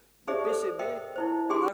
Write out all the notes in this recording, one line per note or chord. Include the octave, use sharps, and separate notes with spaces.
D#4 G4 G#4 C5 D5 E5
A4 C5
A#4 C5 D#5 E5 G5
D#4 E4 C5
D4 G4 G#4 G#5 C6 D6